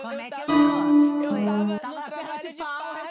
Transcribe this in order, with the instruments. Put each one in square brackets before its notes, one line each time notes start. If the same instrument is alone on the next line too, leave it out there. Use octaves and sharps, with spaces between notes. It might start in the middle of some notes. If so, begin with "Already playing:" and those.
[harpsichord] E3 B5 D#6 [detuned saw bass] D4
[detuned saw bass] G#3